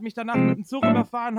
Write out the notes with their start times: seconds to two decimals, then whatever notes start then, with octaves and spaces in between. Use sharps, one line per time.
0.34 C3 F3 G#3 C4
0.82 A2 F#3 A#3 D4 E5